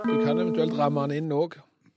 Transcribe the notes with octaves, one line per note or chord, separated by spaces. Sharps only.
A#3 A4